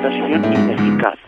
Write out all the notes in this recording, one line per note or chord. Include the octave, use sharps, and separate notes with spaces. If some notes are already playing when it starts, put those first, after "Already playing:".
Already playing: F#3 B3 D4 G#4
G#2
A2
G#2
G#2 D3 F3 G#3 B3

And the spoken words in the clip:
transición ineficaz.